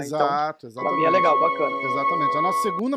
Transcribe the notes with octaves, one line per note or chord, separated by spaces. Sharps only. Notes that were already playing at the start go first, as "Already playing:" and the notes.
E2 C#4 B5 C#6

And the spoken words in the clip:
Exato, então, exatamente. Pra mim é legal, bacana. Exatamente. A nossa segunda